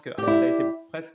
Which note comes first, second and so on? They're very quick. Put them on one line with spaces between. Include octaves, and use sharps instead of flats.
G4 D5 E4